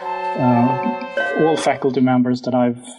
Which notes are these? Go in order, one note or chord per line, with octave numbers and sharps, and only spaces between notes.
F#3 C5 A5
G4 C#5 F5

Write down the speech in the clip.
uh, all faculty members that I've